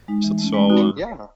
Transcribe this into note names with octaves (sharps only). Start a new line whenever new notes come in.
G#3 D#4
E3
A3 C#4
G#3
C4 D#4 F#4